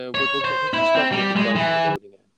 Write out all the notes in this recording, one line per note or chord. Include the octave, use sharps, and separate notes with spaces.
C#5
C5
E4
C4
G3
G#3
E3